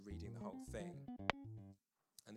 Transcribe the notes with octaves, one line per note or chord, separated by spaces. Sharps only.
E2
A#2
G#3
C4
B1
F3
C#3
B3
G2
C#4
A2
G2